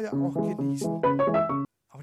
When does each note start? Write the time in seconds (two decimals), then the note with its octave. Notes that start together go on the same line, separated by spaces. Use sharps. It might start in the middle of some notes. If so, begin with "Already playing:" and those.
0.12 C#3
0.35 E3 G#3
0.59 C#3
0.81 E3 G#3
1.03 C#3 B4 B5
1.19 C#5 C#6
1.27 E3 G#3
1.34 E5 E6
1.49 C#3 C#6